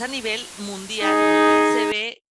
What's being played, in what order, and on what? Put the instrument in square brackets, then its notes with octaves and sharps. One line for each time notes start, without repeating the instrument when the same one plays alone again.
[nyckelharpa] D#4 G#4